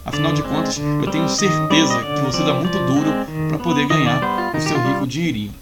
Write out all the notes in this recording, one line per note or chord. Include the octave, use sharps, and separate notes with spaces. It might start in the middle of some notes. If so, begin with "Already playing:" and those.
D3 D5
G#3 C4
D3
G3 C4
D#3 D#5
G3 C4 D5
D#5
D3 D5
F3 C4 D5
F3 D5
G#3 C4
D#3
B3
D#3 D#5
D5
G3 B3 C5
F4
D#3 D#4
G4
F4
G3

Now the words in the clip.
Afinal de contas, eu tenho certeza que você dá muito duro para poder ganhar o seu rico dinheirinho.